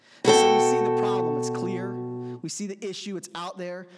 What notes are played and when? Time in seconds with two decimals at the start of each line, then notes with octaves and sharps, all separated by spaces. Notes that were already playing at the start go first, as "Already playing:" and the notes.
0.25 B2 F#4 A4 G5